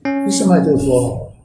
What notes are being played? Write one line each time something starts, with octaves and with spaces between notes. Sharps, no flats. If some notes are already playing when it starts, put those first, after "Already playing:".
C#4